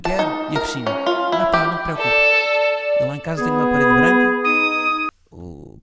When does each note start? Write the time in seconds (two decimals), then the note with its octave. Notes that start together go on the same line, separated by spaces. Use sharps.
0.05 A5
0.19 D#4
0.55 A#4
0.87 C#4
1.06 F4
1.32 E4
1.54 G4
1.97 A4 D5
3.37 B3 G#4
4.44 D#4 D#6